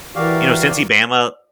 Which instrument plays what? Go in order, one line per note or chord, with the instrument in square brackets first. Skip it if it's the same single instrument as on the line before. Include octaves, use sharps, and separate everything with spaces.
[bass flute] E3 [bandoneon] F#4 G4 F5 [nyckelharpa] A#4 [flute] D5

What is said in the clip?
you know, Cincy Bama,